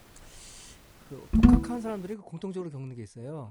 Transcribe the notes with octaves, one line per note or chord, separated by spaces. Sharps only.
A3
B3
E4